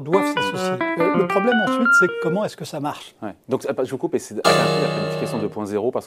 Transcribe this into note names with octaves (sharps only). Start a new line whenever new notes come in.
D4
B4
F#3
E4
D4
F3
G4
F#5
C4
F6
A#4
F#2 D#3 F4 G#4 D5 F5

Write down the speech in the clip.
doivent s'associer. Mm. le problème ensuite, c'est comment est-ce que ça marche? Donc je vous coupe, et c'est un peu la planification 2.0 parce